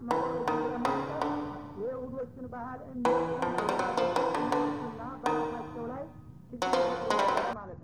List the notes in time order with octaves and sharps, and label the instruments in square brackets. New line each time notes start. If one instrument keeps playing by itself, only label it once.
[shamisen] E3
D#3
C#3
D3
E3
F3
G#3
G3
F#3
F3
E3
D3
D3
D#3
F#3
F3
G#3
G3
F#3
G3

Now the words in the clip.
መኮረጁ ስለማይቀር የይሁዶችን ባህል እንደ ጥሩ ነገር አድርገው ይወርሱና በራሳቸው ላይ ችግር ይፈጥሩ ነበረ ማለት